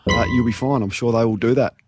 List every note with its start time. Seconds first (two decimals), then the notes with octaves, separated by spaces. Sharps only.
0.07 C2 F2 B5 C6 B6